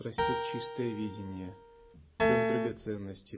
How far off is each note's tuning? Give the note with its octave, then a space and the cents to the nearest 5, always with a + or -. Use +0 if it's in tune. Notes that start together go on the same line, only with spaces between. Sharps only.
A#4 +0 G5 +0
A3 +30 G#5 +40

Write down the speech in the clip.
растет чистое видение трех драгоценностей,